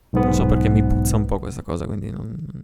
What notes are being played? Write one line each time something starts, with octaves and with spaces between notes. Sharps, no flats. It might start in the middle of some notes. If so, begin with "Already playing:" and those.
B1 G#2 B3